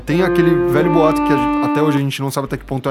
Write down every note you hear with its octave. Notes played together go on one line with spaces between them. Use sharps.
F3
D4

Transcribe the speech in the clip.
Tem aquele velho boato que a até hoje a gente não sabe até que ponto